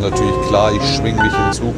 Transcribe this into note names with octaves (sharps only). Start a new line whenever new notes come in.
F#4 C5
C#3
A5 F#6
G4